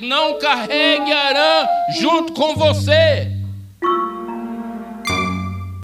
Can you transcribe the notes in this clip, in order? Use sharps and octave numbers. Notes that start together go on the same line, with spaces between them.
D5
A4
D4
G#5
G5
F5
E4
G2
G3 A3 A#3 F4 C#6 E6
A#5
F#2 D6 C7